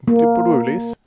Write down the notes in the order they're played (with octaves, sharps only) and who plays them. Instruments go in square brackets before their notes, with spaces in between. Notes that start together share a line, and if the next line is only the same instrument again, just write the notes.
[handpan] A#3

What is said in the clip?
det må du jo læse.